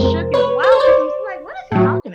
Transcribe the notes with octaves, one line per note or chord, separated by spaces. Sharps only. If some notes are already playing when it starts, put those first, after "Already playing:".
Already playing: F2 C3 F3 G#3 A#4 C5
B4 C#5
C5
C#5
C5 D5
A2 F#3